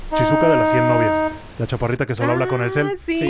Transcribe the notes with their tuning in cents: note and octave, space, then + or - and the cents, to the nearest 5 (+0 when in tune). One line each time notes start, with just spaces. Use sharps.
D#4 +5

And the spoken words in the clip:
Chizuka de las 100 novias. La chaparrita que solo habla con el cel, Ah, sí.